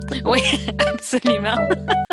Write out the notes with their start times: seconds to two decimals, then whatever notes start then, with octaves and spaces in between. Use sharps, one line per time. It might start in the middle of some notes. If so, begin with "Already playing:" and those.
Already playing: D2 D3 G3
0.34 C5
0.80 D5
1.26 E2 D3 G3 D5
1.57 E5
1.88 F#5